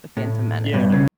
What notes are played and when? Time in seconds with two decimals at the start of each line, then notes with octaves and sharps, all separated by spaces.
0.17 A2
0.74 G2 B2
0.92 C#3